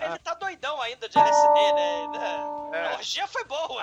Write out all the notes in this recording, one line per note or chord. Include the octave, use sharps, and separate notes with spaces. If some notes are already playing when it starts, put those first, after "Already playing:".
D4 A#5